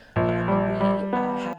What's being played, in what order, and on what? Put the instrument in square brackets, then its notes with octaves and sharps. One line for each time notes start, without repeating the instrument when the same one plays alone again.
[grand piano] A#1
G3
G3
B3